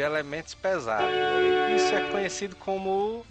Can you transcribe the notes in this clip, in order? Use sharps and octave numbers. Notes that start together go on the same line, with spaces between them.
D3 D4 F#4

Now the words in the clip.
elementos pesados, olha aí. Isso é conhecido como.